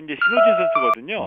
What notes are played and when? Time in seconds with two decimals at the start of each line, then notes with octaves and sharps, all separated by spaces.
0.21 F6
0.37 E5
0.75 D6